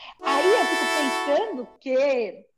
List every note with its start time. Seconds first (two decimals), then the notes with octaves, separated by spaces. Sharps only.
0.22 E4 F#4 A4